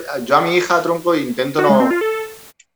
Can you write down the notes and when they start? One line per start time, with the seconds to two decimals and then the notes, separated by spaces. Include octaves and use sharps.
1.59 F#4
1.69 G#3
1.80 C4
1.91 F4
2.01 A4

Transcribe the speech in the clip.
yo a mi hija, tronco, intento no.